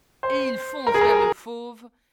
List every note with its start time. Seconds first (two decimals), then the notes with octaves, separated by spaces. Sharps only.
0.23 C5
0.87 A#4
0.94 G#4
1.01 A#4